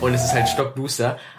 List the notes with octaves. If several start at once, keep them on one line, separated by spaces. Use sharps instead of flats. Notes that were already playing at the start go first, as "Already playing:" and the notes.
Already playing: F1 E2 C3 E3
E5
F5
F#5
G5